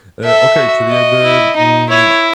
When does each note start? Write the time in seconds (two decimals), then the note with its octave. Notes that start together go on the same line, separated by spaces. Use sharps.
0.24 A4 E5
0.58 F#4
0.91 D#5
1.23 E4
1.56 D#4
1.89 E4 C#5